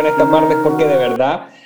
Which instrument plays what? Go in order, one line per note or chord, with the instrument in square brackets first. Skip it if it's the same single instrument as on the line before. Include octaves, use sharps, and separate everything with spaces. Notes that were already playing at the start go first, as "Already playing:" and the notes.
Already playing: [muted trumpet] A#4
[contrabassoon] C#3
D#3
[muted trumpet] F#4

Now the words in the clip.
en esta parte es porque de verdad,